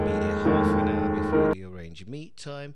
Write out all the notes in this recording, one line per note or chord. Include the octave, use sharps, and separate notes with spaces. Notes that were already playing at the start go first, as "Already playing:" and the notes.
Already playing: F1 D#2 D#3 G#3
F1 D#2 D#3 G#3
D#3 G#3 A#4